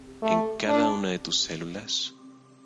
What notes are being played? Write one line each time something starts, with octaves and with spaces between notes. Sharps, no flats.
A3
D4